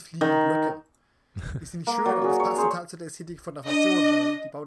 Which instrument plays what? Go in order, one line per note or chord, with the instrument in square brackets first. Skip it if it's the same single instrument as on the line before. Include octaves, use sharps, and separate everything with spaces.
[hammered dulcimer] D#3
A#3
F#3 D5
F#4 G#4
C#5
G#4 C5 C#5
[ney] D4 [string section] D#5